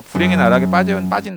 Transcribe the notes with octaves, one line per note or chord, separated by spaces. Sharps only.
F#2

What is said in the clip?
불행의 나락에 빠져 빠진